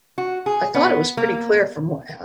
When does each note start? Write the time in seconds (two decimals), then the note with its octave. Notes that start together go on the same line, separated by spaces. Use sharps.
0.18 F#4
0.46 G#4
0.74 B3
1.17 A#3